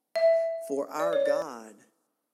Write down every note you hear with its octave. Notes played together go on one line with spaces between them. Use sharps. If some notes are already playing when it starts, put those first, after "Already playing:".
E5
D5
C#5
D5